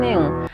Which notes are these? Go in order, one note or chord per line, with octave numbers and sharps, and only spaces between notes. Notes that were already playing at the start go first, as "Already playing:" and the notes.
Already playing: E2 B2
E2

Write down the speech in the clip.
nenhum: